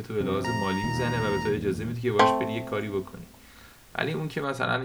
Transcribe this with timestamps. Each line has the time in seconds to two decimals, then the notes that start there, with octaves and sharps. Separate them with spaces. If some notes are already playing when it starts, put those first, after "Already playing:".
0.20 F2 C3
0.45 A#5
0.84 E1 D#2 A#2
2.19 A3 C4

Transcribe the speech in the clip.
تو به لحاظ مالی می‌زنه و به تو اجازه میده که باش بری یه کاری بکنی. ولی اون که مثلا